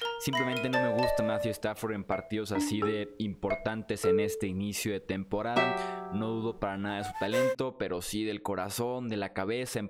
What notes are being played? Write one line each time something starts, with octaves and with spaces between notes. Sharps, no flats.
A#4 A#5
E5 B5 A#6 C7
A#4 D#7
C5 D5 A5 A6
D#5 A5
E5
D4
G#4
E5
A4
F#3 G4 E5
A5
F#5
A5
C5